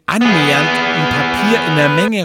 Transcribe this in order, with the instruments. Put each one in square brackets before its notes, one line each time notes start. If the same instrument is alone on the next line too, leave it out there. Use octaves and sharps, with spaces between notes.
[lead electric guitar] B3 G#4